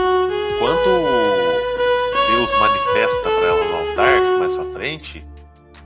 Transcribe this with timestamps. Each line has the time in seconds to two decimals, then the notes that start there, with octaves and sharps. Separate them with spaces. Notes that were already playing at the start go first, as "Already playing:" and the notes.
Already playing: F#4
0.31 G#4
0.67 B4
1.05 B4
1.78 B4
2.14 C#5
2.52 C#5
2.87 B4
3.25 A4
3.61 G#4
3.98 F#4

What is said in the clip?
Quando Deus manifesta pra ela no altar, mais pra frente,